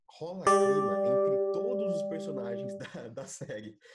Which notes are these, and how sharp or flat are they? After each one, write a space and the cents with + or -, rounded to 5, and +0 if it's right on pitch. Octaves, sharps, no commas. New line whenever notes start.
G#3 -45 G4 +0 D5 +0